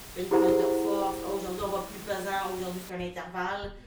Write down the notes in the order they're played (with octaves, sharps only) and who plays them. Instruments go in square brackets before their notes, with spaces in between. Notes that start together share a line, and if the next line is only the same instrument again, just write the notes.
[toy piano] E4 G4 G#4 C5 F#5 A#5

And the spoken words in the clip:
une plus de force. Ah, aujourd'hui, on va plus pesant, aujourd'hui, c'est un intervalle.